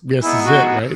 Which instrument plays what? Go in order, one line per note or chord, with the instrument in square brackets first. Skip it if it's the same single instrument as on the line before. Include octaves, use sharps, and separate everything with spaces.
[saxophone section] E3 G#3 B3 D#4 [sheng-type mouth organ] E4
[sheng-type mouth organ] F#4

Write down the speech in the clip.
Yes, is it right?